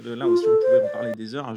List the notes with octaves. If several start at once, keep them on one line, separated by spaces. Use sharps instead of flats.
F4
A4
C5
D5